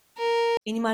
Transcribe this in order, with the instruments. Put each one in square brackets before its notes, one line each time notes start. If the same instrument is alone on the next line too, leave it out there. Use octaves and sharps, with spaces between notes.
[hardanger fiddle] A#4